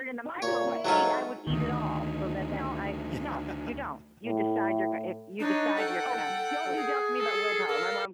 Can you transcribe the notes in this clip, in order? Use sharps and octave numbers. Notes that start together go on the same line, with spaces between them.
A#2 C#5
G#2 F#3 A3 F4
D2 D#3
A2
D4 D#4 C#5
A4 F#5 G5
G#4
A4
A4 A#4 F5